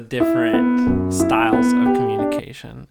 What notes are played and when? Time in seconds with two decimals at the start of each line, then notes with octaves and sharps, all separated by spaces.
0.20 E4
0.53 B3
0.86 F#2
1.20 E4
1.53 B3
1.86 G4
2.19 D4